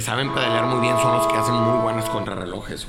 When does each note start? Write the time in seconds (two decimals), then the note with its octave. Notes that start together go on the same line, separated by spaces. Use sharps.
0.22 A3 E4 G#4
0.32 A4
0.43 G#4
1.78 A4
1.97 B4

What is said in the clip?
saben pedalear muy bien son los que hacen muy buenas contrarrelojes